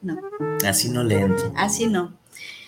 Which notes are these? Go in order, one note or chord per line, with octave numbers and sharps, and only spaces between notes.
F#4
G4
G#4
D#3 A4
D#2
D#2
C#3 A#4
B4
A#4
F2
G#3
A4